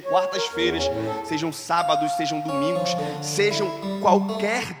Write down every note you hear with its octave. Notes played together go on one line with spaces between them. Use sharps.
C#5
A#4
E2
C#4
A2
A4
F5
C#4
F3
D3
E4
G3
A3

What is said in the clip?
quartas-feiras, sejam sábados, sejam domingos, sejam qualquer